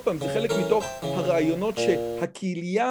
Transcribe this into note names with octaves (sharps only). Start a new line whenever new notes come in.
C#3
E3 C#4 A4 A#4
C5 E5 G5 A5
C#3 E3
A#2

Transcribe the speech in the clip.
פעם, זה חלק מתוך הרעיונות שהקהילייה